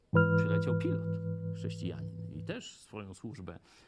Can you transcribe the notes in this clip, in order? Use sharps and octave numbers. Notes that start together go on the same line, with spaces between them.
G#2 E3 B4 F6